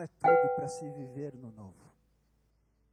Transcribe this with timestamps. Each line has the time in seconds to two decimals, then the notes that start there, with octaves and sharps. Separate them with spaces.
0.24 B4 F#5 G5